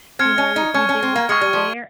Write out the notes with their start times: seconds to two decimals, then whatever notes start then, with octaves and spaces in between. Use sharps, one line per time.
0.19 C4 F6 G#6 C#7
0.38 C#4
0.56 D#4
0.74 C#4 C#6 F6 G#6 C#7
0.89 C#4
1.03 C4
1.16 A#3
1.29 G#3 C#6 F6 G#6 C#7
1.41 G3
1.53 F3